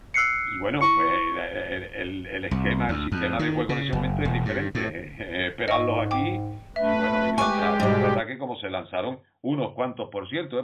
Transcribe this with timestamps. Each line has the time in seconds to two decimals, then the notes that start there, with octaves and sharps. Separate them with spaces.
0.14 E6 F#6 C7 C#7
0.81 E4 C#6 C#7
2.51 C2
2.89 D2
3.12 F2
3.39 D#3
3.69 C#3
3.93 F#1
4.25 E1
4.45 G2
4.75 A2
5.68 G#2 D#5 C#6
6.11 G5 D6
6.76 A3 B4 E5
7.38 G#3 G4 B4 G#5 C#6 D6
7.80 G#2 B2 G3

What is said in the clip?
y bueno, pues el, el, esquema, el sistema de juego en ese momento es diferente. esperarlos aquí y bueno, y lanzar contraataque como se lanzaron unos cuantos, por cierto, ¿eh?